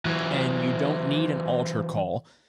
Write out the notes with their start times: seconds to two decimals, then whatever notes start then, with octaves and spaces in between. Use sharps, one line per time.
0.05 E3 F#3